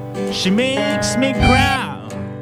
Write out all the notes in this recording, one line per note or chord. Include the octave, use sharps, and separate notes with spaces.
G#3
C#2 G2 B3 F#5 G5